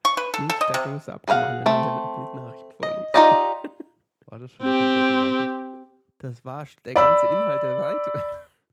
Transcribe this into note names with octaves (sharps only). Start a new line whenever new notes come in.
C#6
B4
A4
A4
D#5
C3
F#4 G#4 B4 F5 F#5
A3 C4
D#5
D#4 F4 G4 D5 D#5
C4 G4
D5 B5 E6